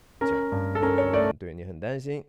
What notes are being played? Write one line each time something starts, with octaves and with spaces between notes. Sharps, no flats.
C#4 A#4
G2
A4
C#4 A#4
C#5
A3 D5